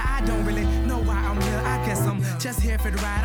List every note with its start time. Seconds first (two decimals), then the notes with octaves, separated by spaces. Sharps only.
0.19 A2
1.36 B2
1.65 B2
1.95 A2 C3